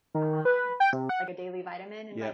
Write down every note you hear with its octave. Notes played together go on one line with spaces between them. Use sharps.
D#3
B4
G5
C3
F#5